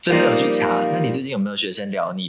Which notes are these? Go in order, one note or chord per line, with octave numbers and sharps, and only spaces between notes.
A#2 F3 G3 A#3 C4 D#4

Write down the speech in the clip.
真的有去查？那你最近有没有学生聊你？